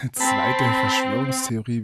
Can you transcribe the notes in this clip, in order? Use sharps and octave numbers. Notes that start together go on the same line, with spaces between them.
C4 A5 B5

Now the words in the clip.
zweite Verschwörungstheorie,